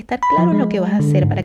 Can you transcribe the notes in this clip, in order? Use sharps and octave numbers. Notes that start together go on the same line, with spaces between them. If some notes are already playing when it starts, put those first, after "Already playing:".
B5
F3
G#3
D3
G#2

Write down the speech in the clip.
estar claro en lo que vas a hacer para